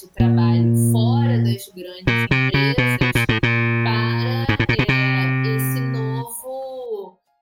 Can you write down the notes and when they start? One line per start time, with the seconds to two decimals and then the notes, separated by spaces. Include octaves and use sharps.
0.20 A#2
2.07 A#2
2.31 C3
2.54 C#3
2.78 B2
3.01 B2
3.15 A#2
3.29 A2
3.43 A#2
4.49 G#2
4.59 A2
4.69 A#2
4.79 B2
4.88 C3